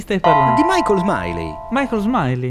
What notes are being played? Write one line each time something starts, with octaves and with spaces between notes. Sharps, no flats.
E5 F5 A5 B5 C6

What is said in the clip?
stai parlando. Di Michael Smiley. Michael Smiley.